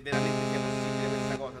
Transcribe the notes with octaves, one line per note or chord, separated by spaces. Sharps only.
C3 G#3